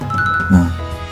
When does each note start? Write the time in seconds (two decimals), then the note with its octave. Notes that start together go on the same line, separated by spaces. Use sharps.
0.10 E6
0.18 F#6
0.26 E6
0.34 F#6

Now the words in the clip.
うん。